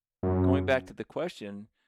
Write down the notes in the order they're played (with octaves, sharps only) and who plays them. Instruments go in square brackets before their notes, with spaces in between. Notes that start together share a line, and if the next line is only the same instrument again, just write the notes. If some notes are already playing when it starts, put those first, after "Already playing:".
[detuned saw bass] F#2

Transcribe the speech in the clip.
going back to the question,